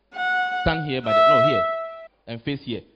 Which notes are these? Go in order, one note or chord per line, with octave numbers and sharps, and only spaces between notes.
F#5
E5